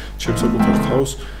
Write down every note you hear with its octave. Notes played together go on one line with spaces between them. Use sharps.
E3 F3 D#4 E4
A3 B3
E2 E3 G#3 B3 E5 G5
E2 C#3 C4 A4 B5